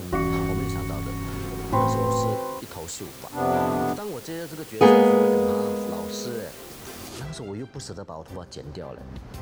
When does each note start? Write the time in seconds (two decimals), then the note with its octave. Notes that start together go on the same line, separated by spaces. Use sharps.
0.13 E1 G2 E3 C#4 F#4 C#7
1.72 A2 C4 B4 C#6
3.33 F2 C3 B3 D4
4.81 G#3 A#3 B3 G#4